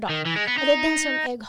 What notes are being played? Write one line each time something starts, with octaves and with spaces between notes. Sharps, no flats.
D#3
E3
G#3
B3
D#4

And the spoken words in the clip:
da? Og det er den som jeg